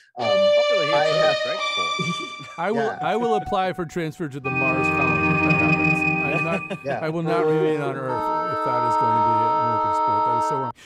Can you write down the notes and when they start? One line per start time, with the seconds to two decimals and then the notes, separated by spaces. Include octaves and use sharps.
0.21 D5
1.06 D#5
1.58 D6
2.98 F#5
4.45 F2 D#3 G4 D#7
7.24 D#3
8.08 D#4 A4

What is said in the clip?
Um, Popular here I too. have- Great sport. I will. Yeah. I will apply for transfer to the Mars colony if that happens. I am not. Yeah. I will not remain on Earth if that is going to be an Olympic sport. That is so wrong.